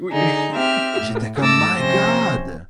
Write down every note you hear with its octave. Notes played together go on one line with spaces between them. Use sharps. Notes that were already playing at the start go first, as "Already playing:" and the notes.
D3 D#4 G#4
C4 G4 E5 F6
A2
G#2 A3 A5 D6 E6 A#6
C3 F3 C#4 C5 A#6